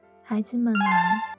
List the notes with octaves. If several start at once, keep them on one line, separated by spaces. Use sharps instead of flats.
F6
G#5
C6
A5